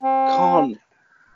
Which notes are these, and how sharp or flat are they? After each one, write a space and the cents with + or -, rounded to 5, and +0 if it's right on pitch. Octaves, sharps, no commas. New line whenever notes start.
C4 +30